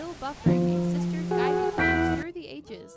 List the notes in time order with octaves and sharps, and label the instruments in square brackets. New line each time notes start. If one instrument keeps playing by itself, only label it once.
[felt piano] F3 F4
[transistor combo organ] F#4 G#4
[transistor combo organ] E2 E4 F#5 [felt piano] G6 B6 D7